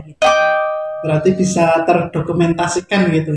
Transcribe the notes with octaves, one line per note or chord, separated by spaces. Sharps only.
D#5 G5 D6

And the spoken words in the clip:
Gitu. Berarti bisa terdokumentasikan gitu.